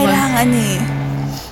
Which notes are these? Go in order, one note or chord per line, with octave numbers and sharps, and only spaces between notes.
C#2 D4